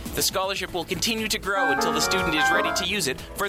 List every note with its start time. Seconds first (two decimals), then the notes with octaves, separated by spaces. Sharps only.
1.56 C#4 G5
1.77 A#3 G#4 A4
2.01 F#3 A#4 D6
2.37 G5 C6
2.53 G#3 A3 C#4 D#4
2.64 E4 F5